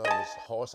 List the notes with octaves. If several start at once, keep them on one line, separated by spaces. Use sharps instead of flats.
G#4 D#5 A5